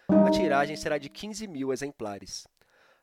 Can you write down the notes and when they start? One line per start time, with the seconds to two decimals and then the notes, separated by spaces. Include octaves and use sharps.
0.09 G3 D#4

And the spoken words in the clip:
A tiragem será de 15 mil exemplares.